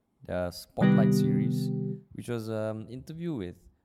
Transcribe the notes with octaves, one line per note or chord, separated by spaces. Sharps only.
C3 D#3 G3 B3 G4